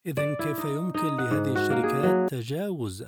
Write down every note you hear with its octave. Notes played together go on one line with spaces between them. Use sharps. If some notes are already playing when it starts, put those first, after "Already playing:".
D5
E4
D#4
D#4
F#5
G#2
F#4
A#3
G#4
F#3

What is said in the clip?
إذا كيف يمكن لهذه الشركات تجاوز